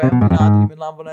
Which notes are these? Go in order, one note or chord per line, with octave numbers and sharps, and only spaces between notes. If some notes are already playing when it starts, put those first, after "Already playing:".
C3
B2
G#2
F2
G#2